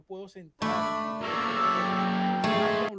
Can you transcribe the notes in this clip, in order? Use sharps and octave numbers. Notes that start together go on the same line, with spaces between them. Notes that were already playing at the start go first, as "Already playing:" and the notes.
A3 D4 B5
F#3 A#3 A4 D5 E5 C#6
G5
A3 D#4 G#4 C5